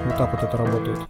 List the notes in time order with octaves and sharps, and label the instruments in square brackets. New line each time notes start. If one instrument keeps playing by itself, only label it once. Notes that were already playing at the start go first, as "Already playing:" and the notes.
Already playing: [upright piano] A2 E3 D#5 F5
E5
D#5
A2 E3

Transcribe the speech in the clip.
Вот так вот это работает.